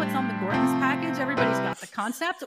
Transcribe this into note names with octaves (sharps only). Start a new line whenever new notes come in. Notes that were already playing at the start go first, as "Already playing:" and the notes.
Already playing: A2 G3 D4 G4 C5
C3 F3 A3 C4
C3 G3 C4 E4 B4